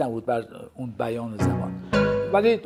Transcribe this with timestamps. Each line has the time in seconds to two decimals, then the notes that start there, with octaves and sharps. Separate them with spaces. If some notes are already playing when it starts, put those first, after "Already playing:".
1.39 C#2 F#2 B2 F#3 C#4
1.92 G#1 G#3 B4 C#5 F6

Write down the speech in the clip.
نبود بر اون بیان زبان. ولی